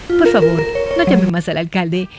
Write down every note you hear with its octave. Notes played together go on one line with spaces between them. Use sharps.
F4
A#4
A#4
A#4
C#5
C#5
F#3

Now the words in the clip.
Por favor, no llame más al alcalde.